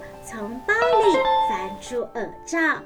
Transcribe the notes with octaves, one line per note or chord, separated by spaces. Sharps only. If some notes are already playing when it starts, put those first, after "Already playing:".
E5
A5
A#5
C5
A5